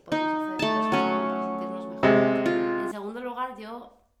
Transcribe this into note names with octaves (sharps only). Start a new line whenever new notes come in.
D#4
A3 A5
F#3 C#4
C3 G#3
F4